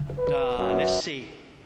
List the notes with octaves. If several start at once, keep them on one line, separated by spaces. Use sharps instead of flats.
B4
F#2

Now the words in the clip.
d'un essai